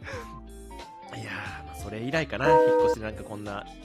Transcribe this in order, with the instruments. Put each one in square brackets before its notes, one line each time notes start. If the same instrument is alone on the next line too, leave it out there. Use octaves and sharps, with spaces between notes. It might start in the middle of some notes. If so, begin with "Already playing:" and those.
[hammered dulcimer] D#4 [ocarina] B4